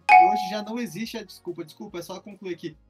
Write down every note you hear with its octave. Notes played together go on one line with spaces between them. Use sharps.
F#5 G#5